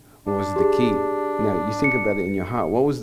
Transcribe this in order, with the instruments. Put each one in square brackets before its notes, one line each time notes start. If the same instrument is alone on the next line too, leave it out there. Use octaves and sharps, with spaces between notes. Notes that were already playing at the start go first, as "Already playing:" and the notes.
[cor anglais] D4
[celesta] G4 G#4
C#7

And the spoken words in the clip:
was the key? Now, you think about it in your heart. What was